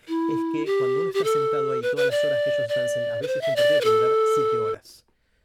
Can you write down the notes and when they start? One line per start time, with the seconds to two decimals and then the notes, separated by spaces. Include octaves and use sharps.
0.08 E4
0.66 G4
1.14 G4
1.24 A4
1.82 B4
1.96 B4
2.11 D5
2.69 D5
3.22 B4
3.27 C5
3.41 E5
3.56 D5
3.81 B4
3.84 A4